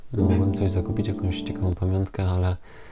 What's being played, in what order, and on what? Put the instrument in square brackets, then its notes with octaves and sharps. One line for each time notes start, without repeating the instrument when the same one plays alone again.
[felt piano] A2 G3 A#3 D4 G4